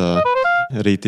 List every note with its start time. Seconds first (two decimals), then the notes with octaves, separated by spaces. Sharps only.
0.16 D#5
0.25 B4
0.35 C5
0.45 F5